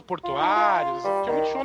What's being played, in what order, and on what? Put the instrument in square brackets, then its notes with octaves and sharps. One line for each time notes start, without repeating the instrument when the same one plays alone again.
[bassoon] F4
D#4
F4
G3
D#3